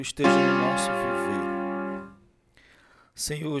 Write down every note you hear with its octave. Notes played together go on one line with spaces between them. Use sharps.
G3 C#4 F4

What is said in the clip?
esteja no nosso viver. Senhor